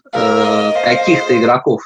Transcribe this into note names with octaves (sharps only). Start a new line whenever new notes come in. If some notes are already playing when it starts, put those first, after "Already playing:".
A#4 F5
D#5
C5 F5
F5
D#5
G#4
F4